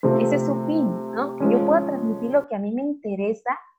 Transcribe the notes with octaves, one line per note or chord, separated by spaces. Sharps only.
C3 F3 A3 C4
F3 G#3 C#4